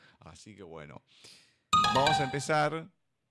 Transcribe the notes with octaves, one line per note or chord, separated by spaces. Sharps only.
D#6
G#5
A#5
G5